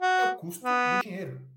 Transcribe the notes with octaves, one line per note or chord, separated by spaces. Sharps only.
F#4
B3